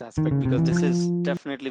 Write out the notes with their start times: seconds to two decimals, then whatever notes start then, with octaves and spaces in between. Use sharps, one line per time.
0.18 D#3
0.31 C#3
0.45 C3
0.58 E3
0.72 F3